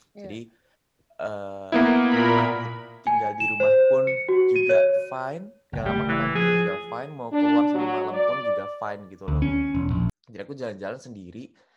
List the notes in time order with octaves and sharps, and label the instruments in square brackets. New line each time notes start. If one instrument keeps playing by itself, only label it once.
[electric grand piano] A#3 B3 E4
[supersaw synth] A#2 A#4 B5
[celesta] G#5
E7
C5
C#7
F#4
D#7
C#5
[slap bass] F#1
[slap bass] F#1 B2 A3 [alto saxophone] G3
[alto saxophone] E3
[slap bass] F3 [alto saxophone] G#4
[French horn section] D4
F#3
D5
[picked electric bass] D2
C#4
E1
A#1